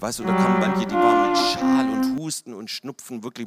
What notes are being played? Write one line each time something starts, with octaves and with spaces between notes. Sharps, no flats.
F#3 G3
D4 F4
C4